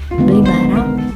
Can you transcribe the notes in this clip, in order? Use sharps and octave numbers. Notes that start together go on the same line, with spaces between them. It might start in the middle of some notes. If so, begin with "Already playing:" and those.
D3 D#3 G#3 B3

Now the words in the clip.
Beli barang